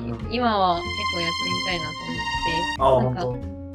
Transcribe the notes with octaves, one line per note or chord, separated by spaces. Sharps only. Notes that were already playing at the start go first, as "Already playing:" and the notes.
C6
A#5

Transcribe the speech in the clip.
ー今は結構やってみたいなと思ってて、なんか本